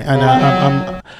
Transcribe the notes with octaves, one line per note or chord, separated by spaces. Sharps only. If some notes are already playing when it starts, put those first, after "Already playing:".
C#3
C4
F#3